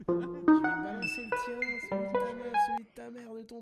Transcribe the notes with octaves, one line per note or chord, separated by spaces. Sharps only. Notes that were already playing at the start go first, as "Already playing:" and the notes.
F3
D#4
F#5
E7
B4
C7
G3
B4
G#5